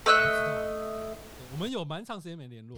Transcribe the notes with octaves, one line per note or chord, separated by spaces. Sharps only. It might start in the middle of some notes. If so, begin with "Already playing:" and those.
A3 D#5 E6 F#6